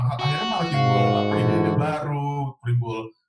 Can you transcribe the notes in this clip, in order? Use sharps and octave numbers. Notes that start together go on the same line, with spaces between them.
F#4
G#2 F5
D3 E3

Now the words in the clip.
akhirnya malah timbul apa ide-ide baru, timbul